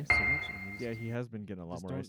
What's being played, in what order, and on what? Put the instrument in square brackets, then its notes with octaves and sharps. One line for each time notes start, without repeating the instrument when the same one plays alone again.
[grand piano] C7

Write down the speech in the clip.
ice so much, and we just Yeah, he has been getting a lot more ice